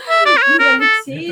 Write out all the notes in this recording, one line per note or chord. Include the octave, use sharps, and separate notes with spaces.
E5
D5
A#4
C#5
A#4
A4